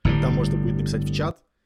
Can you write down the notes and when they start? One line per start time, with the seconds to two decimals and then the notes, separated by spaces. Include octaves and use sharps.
0.05 G1 A2 C#3 G3